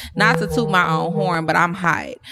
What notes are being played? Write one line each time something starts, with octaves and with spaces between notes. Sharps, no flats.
E3
D#3
E3
D#3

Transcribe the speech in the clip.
Not to toot my own horn, but I'm hot.